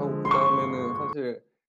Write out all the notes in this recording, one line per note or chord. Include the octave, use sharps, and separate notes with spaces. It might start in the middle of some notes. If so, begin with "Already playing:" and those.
Already playing: D3 F3 G#3
C6
C#6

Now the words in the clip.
하고 그 다음에는 사실